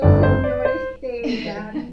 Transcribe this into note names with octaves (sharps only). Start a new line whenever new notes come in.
G1 F2 D3 A3 D5
C5
D5
C5